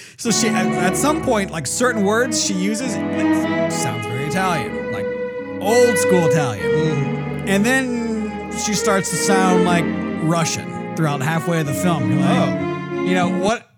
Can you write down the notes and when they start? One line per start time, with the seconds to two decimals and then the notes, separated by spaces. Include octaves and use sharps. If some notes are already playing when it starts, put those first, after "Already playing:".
0.25 D2 C3 E3 F#4
1.52 G#2 E3 G3
1.83 E4
2.15 D#4
2.47 D4
2.78 G2 E3 G#3 B3
3.10 D#4
3.41 E4
3.73 G#4
4.05 D2 C3 D#3 G3 A#3
4.68 B4
5.31 G2 D#3 G#3 C#4
5.62 B4
6.58 D#2 D3 G3 B3 A#4
6.89 G#4
7.53 A4
7.84 D#2 D#3 G3 C4 A4
8.16 G#4
8.47 G#4
8.79 A#4
9.10 F#2 D#3 F#3 A3 C4 A#4
9.42 A4
9.74 G4
10.37 A#2 F3 G#3 C4 G#4
10.69 G#4
11.00 G4
11.32 F#4
11.63 F#2 D3 F#3 D#4
11.95 D#4
12.27 E4
12.59 F4
12.90 A#2 F#3 A3 C#4 F4